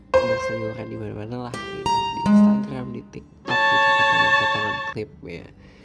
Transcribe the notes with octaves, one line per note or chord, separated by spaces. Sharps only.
C5
G4
A#5
G#3
C#5 A5